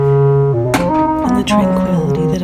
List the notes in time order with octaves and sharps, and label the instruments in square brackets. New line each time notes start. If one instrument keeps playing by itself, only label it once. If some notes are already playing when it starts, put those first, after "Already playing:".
Already playing: [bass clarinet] C#3
A#2
B2
F3
D#4
D#4
B3
G#3
F#3
D#3
C#3
D#3